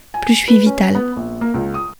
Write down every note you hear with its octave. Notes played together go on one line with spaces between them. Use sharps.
G#5
B4
C#4
B3
A#1
A#3
C#2
D#6